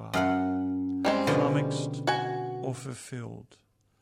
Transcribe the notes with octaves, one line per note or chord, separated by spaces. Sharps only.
F#2 F5 F#5
G3 G#3 C4
B2 D3 F3
F#4 G#5